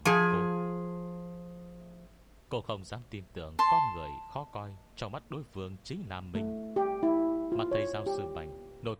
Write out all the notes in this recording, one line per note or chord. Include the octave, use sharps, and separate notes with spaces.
F3 G#4
A5 C6
A3
G4
E4
F4
C#5
G4